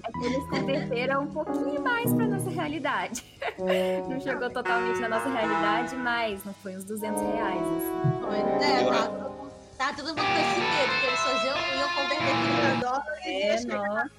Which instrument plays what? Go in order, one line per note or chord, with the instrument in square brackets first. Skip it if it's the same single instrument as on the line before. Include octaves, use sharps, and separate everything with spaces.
[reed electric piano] E2 B5
D#3 G3
C#4 D4 F#4 G#4
B2 D#3 B3
[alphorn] F#3
[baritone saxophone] F#3
A#2
E3
[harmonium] G#2 D3 D#4
E4 F#4
D3 G3 G#3 C4
[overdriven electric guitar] A#2 G4
A4 B4
C5
E5
F4 C6
A#2 E3